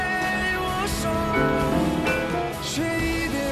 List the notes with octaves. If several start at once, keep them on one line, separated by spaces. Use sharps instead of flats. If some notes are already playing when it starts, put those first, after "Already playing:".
G1
D2 C4 G4 F#6 C#7
E2 D#3 F3
B1 C5 F#6 D7 E7
F4 A#4